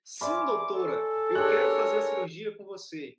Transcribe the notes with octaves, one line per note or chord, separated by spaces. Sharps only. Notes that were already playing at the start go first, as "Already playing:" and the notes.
C#4 C5 D5 E5 B5 D6
A4
G#3 D4 G4 A#4 C#5 E6 F#6